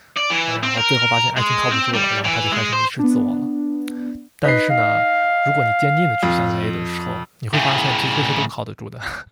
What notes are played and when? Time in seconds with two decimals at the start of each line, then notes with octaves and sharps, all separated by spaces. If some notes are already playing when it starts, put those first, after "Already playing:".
0.17 D5
0.30 E3
0.63 C4
0.77 A#4
1.37 G#3
1.71 C4
1.94 G3
2.24 E3
2.52 G#3
2.73 C5
2.99 B3 D4
4.44 D#4 B4 C7
4.70 F5
6.23 F2
7.53 A2 C#3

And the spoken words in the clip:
啊。然后最后发现爱情靠不住了，然后他就开始迷失自我了。但是呢，如果你坚定的去相信 A 的时候，你会发现其实这些都靠得住的，